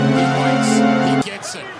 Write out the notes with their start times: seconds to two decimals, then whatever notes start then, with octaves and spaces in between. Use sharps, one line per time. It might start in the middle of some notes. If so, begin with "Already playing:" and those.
Already playing: C#3 A3 C4 F#5
0.16 F5